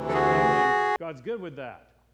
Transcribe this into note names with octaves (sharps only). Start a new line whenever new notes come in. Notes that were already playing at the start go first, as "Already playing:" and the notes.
Already playing: D2 C3 E3
A4
F#4 G#4